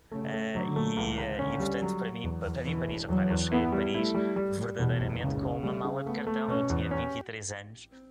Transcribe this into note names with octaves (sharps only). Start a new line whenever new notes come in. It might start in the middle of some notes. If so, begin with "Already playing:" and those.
C#3 A3
A3
D3 F#3
A3
C#2 E3
C#2
D3 C#4
G3
F#3
F#3
E2
E2
B2 E3
E1
E2 F#3
E2
B3 E4
G3
A3 E4
G3
G3
G3
E2 B2
F#1
C#2 C#3
C#3
G3 A3
C#3
A3 B3
A3
B2 C#4
E2
C#4